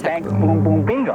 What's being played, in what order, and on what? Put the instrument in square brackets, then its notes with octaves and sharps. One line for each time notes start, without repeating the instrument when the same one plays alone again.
[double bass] G#2 G3